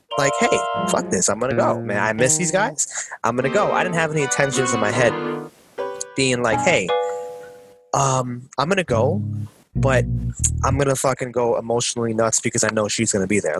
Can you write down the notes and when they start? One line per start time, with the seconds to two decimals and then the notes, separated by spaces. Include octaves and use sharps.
0.11 A#4 D5 E5 F5 A#5 C6
0.74 F3 F#3 G#3
1.51 A#2
2.19 D#3
3.41 A#3 C4 G4 A4 C5 D#5
3.80 A4
4.18 B4 D5 F#5
4.50 B3 C4 F#4
4.93 D3 D#3 B3 F4 D5
5.78 G4 B4 C#5
6.52 B1 G2 G#5
6.89 B4 D5 F5 G#5 D6
8.89 G#2 C#3
9.76 A#1 B2 A#3
10.39 D#1